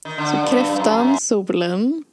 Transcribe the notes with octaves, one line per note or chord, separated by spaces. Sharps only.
D#3
D3
G2
G2
F#2
F#2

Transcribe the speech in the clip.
Så kräftan, solen.